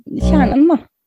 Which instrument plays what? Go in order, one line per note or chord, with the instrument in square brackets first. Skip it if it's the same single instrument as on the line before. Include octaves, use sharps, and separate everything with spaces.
[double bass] B1